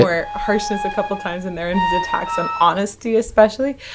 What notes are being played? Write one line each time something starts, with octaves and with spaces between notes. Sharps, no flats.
G#5
A#5
E6